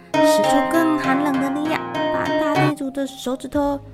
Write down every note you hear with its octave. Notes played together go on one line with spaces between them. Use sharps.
D#4
C4
C3
F2
F2
A#2
D#4
D#4
C#3 F#4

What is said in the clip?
使出更寒冷的力量，把大地主的手指头、